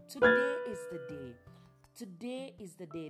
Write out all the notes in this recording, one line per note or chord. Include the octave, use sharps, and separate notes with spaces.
B4 F6 G#6 A6